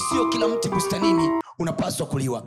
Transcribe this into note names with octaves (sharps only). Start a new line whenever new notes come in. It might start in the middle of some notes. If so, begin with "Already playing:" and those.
Already playing: C6 D6 D#6
E4 C6 D6
A#4
G4 B5 C#6
E4 B5 C#6
A#5 C6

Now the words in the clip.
sio kila mti bustanini unapaswa kuliwa.